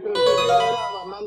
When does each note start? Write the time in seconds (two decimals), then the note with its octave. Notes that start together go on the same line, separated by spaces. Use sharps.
0.15 B4
0.26 C#5
0.38 D#6
0.49 F5
0.60 B5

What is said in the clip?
principio era Batman